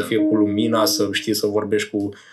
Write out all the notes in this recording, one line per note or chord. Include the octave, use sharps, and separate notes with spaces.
D#4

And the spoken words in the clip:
Da. fie cu lumina, să știi să vorbești cu